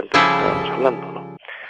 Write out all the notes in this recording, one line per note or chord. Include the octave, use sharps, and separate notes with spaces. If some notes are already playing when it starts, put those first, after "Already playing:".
C#3 F3 G3 E4 G#4 A4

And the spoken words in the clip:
antes estábamos hablando, ¿no?